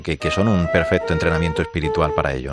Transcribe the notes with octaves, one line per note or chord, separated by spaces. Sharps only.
D#5
E5
A#4
A4